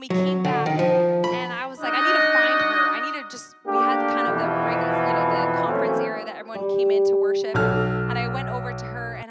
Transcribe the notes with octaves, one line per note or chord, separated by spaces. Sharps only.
F#3
D3
D#3
F3
B5
D4 D#4 F#4 D#5
A3 A#3 D4 G4
F2 B2 E3
E3 F#3 A3 A#3 C4 C#4
G3
B1 A4 F6